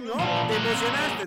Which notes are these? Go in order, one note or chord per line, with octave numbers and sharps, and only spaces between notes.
A#2 F3
A#4 F#5
A#3 C4
F#3 G#3